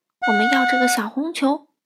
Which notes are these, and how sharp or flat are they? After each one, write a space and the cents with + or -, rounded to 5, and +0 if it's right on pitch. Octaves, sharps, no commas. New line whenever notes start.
F#5 -25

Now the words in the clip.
我们要这个小红球，